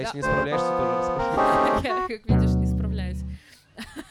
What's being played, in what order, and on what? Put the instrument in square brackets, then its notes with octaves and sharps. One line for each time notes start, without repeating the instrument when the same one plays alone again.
[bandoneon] D2 C5
F3 B3
A#3 C4 A#4
A3 C4 C#4 D#4 G4 G#4
F#4
[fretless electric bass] D2 B2 F#3